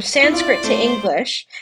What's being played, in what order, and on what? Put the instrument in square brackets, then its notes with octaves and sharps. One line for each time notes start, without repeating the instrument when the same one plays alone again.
[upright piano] E4
[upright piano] F4 [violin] D5
[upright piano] A3 [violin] C5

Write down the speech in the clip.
Sanskrit to English